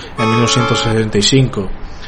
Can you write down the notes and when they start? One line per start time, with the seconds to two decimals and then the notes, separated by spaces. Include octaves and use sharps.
0.18 A4 C#6 D#6
0.46 C#4
0.59 C6 D6
0.74 A4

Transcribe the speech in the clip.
en 1965